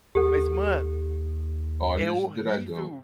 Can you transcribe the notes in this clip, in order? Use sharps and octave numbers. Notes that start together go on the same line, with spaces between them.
D#2 G4 A4